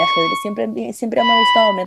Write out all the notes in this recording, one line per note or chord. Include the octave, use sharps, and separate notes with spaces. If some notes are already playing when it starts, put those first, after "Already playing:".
Already playing: C#6
B5